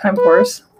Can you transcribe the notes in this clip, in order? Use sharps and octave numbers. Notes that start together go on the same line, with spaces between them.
B4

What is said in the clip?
time course.